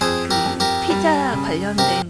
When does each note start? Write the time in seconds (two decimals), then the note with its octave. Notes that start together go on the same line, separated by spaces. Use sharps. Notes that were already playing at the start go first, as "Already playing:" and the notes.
0.01 F2 G#4 C5
0.31 G4 A#4
0.46 F2
0.60 G4 A#4
0.90 G3
1.33 C#3
1.78 C3 G4 A#4